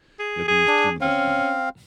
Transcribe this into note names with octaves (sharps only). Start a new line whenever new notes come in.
G#4
G#4
D4
C4 C#4 F5